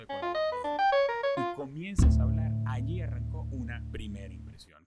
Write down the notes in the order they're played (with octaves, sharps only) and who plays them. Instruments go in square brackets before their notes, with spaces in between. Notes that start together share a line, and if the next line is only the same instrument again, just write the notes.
[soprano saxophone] C#4
F4
D#5
B4
D4
G5
C#5
A#4
C#5
F4
[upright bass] D2 A2